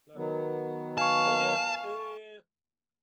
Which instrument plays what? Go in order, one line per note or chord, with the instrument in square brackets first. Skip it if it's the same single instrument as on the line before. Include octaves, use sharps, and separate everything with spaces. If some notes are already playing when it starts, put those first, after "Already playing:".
[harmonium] D#3 F#3 B3
[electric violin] F5 [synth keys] G#5 C#6 [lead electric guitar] A5